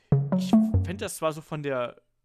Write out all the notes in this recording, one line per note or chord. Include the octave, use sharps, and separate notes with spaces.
C#3
F#3
A3
F#2